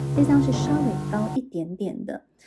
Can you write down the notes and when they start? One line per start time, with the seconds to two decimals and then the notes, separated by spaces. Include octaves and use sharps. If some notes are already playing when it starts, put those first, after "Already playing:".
Already playing: C#2
0.16 C#2
0.54 G1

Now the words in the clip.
这张是稍微高一点点的，